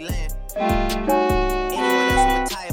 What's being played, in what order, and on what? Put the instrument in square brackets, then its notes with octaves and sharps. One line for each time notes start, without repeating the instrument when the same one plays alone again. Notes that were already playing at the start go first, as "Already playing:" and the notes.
[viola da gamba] G3 A3 F4 [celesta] D#5 G5
[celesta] D#4 C#5 G#5 [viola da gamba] F#4
[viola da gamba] C4 F#4 B4 [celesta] A5
[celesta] G5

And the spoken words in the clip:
land. Anyone else would retire,